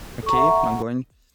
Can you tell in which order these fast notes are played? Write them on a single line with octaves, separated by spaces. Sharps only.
A4 C#6 A#5 F#5 E5